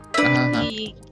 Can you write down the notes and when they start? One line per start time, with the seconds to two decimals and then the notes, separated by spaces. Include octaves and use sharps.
0.14 E5
0.17 D4 B4 D5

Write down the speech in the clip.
Ajá, ajá. Y,